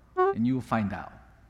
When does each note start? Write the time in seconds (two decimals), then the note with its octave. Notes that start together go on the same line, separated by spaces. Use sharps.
0.18 F#4
0.25 G4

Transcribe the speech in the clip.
and you will find out.